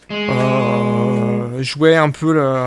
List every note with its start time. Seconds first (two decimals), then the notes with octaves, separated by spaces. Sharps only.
0.10 G#3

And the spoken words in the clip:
euh, jouait un peu,